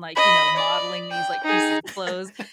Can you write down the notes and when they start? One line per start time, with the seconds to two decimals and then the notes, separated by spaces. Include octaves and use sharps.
0.16 D#5 B5
0.57 D5
1.11 G5
1.44 D#4 G#4